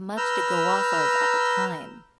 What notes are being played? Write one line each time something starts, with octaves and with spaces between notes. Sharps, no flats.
B4 A#5 E6 F6 G6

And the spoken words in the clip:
much to go off of at the time.